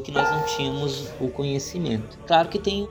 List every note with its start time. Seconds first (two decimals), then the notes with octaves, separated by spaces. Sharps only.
0.16 A#4 A5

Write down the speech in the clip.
que nós não tínhamos o conhecimento. Claro que tem